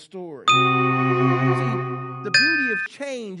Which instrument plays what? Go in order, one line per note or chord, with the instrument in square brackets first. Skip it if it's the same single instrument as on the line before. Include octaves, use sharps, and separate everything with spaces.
[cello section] C3 F#4 [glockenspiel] D#6 D#7
[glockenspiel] G6 A6 D#7